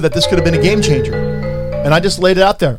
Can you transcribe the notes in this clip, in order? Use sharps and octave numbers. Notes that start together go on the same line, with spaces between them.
D5
F2 C5
B4
D3 G#3 G#4
G#4
F2 A4
D3 G#3 B4
F2 C5
D3 G#3 D5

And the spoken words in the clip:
that this could have been a game changer. And I just laid it out there.